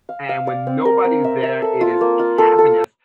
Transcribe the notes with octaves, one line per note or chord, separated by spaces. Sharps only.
F5
F5
D5
C4
A#4
C4
E5
E5
A4
F4
A#3
F4
A4
A4